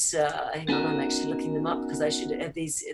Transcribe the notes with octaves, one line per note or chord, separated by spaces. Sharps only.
B3 C#4 D#4 F#4 A#4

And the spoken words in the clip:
uh, hang on i'm actually looking them up because i should have these